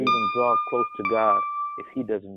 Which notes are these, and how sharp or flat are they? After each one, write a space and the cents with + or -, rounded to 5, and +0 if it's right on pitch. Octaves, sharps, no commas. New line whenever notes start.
D6 +45
D6 -10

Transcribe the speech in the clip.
even draw close to God if He doesn't